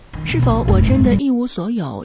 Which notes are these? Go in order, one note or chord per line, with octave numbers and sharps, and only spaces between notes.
D#3
B2
A#1
F1 D#2
G#2 D#4
G3 G#3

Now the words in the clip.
是否我真的一无所有？